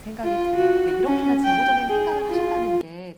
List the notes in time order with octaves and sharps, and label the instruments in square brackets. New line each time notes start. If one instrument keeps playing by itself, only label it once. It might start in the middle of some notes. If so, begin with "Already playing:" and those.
[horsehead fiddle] F4
F#4
C#4
G5
G#4
F4